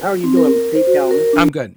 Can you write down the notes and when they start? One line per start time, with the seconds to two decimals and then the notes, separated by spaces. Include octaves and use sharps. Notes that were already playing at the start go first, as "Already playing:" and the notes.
0.24 C4
0.37 A#4
0.75 C5
0.87 F#4
1.11 A#4
1.33 D4